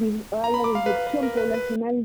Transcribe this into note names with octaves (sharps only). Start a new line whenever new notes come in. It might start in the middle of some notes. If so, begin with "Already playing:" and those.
A#5
B5
D6
F5
B4
B4
B4
A#4
B4
B4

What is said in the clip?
haya disrupción poblacional